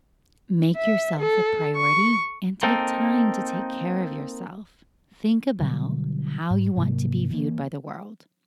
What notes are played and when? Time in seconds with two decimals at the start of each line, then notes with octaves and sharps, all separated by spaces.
0.76 E5
1.20 A4
1.77 C#6
2.63 A#3 C4 D#4 A4 A#4
5.59 B2 D3 F#3 G3
6.50 G#2
6.77 G#2 C3 F#3 A#3
7.30 E3 A#3